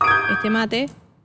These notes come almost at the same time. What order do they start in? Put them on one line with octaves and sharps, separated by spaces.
D#6 D7 G#6 G6